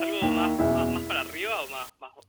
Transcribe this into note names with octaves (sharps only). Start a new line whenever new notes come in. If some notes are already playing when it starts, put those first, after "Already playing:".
Already playing: E4 E5
D#2 D#3
F#1 E2 B2 E4 E5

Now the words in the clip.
¿Algo más, más, más para arriba o más, más,